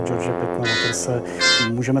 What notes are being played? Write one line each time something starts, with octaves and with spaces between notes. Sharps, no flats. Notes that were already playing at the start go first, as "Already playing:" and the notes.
Already playing: F2
F2 C#4 F4 G#4 B4 D#5
D4 G4 C5 F5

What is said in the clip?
George Petna Waterse. Můžeme